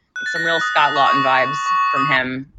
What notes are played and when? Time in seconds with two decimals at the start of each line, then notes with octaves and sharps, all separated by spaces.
0.16 F#6
0.26 A6
0.36 A#6
0.46 F#6
0.61 D#6
0.76 D#6
0.96 C#6
1.06 D#6
1.66 C#6
1.96 D#6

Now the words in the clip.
Like some real Scott Laughton vibes from him.